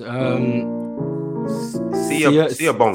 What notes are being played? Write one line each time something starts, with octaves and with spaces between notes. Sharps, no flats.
A#2 F3 C#4 E4
A#3 D4
C#3 E3
A#3
A3 C#4
A#3
A#2 F3 C#4 E4
E4 G4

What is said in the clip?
Um, Sia Sia Bongo.